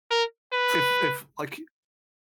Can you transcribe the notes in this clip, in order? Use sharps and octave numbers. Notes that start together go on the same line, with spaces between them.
A#4
B4